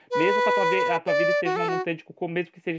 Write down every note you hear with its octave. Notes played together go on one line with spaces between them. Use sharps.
B4
D5
F#4
A4
F#4